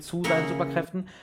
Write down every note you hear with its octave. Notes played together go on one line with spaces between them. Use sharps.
C#3 E3 A#3 G#4 F#5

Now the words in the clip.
zu seinen Superkräften.